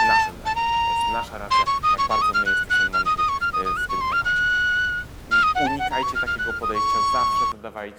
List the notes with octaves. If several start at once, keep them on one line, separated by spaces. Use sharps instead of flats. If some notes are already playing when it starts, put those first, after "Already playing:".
Already playing: A5
A5
A#5
C6
C#6
D#6
C#6
C#6
D#6
F6
F#6
F#6
F6
D#6
D#6
C#6
F6
D#6
D#6
F#6
C#6
C6
F6
F#6
F6
D#6
F#5
A5
F#5
A#5
C#6
F6
F6
F#6
F6
D#6
C#6